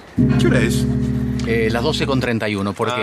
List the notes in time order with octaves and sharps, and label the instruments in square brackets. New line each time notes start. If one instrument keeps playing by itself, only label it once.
[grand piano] C#2 B2 G#3